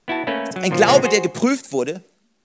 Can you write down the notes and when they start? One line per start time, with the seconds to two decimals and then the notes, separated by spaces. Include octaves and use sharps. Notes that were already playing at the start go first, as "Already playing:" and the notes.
0.08 B3 E4 F#4 A5
0.27 A3 A#3 C#4 B4
0.56 F#3
0.71 A#2 F3
0.88 A#2 C#3 F3 G#3 C4
1.05 F#4 G#4 C5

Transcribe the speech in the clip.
Ein Glaube, der geprüft wurde,